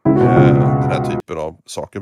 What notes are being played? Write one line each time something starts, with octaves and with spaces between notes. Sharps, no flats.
C#2 E4
F#4
B2
F#4
C#2 F4